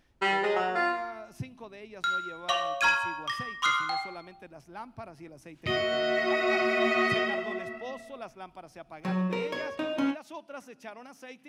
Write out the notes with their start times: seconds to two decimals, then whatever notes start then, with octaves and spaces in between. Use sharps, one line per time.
0.21 G3
0.43 G#3
0.56 F#3
0.75 F4
2.04 F6
2.49 C#5 F5 C#6 D6 F7
2.81 A#5 C#6 F6 G#6 D#7
3.28 D6 A#6
3.62 C6 D6 D#6 F6 F#6 C7
3.89 G5
5.67 A#3 F#4 D#5 E5
9.05 F#3
9.33 A#4
9.52 C#5
9.79 D#4
9.98 C#4